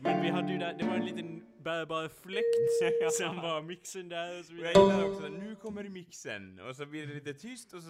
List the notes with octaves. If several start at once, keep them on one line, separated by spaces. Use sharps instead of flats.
D3 F#3 A3 F4 G4
A#2 F#3 A3 D4
A#4
G3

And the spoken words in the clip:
Men vi hade ju där, det var en liten bärbar fläkt som var mixen där och så Och vidare. jag gillar också att nu kommer mixen och så blir det lite tyst och så